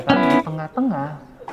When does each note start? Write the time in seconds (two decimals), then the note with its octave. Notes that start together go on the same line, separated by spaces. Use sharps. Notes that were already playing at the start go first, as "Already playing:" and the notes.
0.10 C#4
0.13 B3
0.16 E4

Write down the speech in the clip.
kan, di tengah-tengah